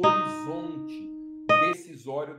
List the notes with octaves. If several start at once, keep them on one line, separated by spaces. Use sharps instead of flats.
D#4
D#5